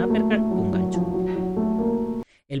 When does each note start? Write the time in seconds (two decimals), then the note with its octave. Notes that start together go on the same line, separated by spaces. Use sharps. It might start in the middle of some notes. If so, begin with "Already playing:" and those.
Already playing: F#3 A#3
0.10 A3
0.31 A3
0.51 F#3
0.73 F#3
0.94 F3
1.14 F#3
1.36 F#3
1.56 A3
1.78 A#3